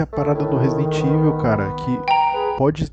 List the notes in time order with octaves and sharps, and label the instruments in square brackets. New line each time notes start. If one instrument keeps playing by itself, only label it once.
[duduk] D#3 [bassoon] A3
[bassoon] A2
B3
[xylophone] G5 A#5
[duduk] G#4 [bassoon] B4